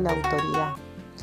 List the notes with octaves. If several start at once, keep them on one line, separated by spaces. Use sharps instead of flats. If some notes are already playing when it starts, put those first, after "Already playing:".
A#4
F#4
C#5
F#4